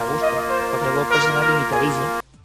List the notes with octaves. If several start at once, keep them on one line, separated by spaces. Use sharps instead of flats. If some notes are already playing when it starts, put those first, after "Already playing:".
Already playing: A#3 F4
D#5
C5
A#4
A#4
A#4
G#4